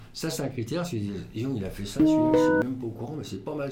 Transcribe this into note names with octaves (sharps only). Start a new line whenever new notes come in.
D#4
B4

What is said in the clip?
Ça, c'est un critère. Il a fait ça, celui-là, je suis même pas au courant, mais c'est pas mal